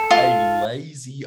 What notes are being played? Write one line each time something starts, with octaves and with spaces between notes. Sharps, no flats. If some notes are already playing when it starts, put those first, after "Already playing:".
Already playing: A4
F4